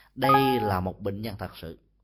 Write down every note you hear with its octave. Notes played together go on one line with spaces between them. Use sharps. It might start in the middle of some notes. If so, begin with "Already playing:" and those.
G#5
D#6
G#5